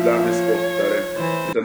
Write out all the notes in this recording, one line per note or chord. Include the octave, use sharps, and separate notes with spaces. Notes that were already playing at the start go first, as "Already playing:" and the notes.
Already playing: F3 E5
C#5
E3 C5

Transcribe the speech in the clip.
bland bespottare utan